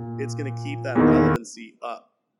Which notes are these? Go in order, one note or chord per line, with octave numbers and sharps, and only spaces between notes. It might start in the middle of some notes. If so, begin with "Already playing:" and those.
Already playing: A#2
E2 D#3 A#3